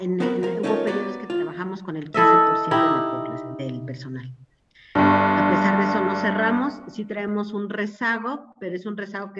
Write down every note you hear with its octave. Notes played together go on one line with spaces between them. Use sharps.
B3 C4 F#4 A#4 B5
F3 A#4
C#4 D#4 F4 A4 A#4 C#5
A#3 B3 F#4 B4 D5
F4
E4 A4 D#5 E5
D#4 E4 G4
G1 G2